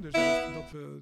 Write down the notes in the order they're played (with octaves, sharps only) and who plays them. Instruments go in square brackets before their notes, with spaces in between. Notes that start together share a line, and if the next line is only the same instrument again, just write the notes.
[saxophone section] B3 E4